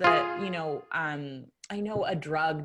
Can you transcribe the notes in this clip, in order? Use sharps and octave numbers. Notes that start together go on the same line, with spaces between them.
F4 G#4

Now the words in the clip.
the you know um I know a drug